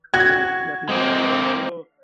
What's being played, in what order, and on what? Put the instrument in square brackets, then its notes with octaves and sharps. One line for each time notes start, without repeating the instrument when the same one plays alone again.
[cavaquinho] F#4 [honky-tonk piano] G#6
[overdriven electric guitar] G#3 A#3 [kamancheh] C4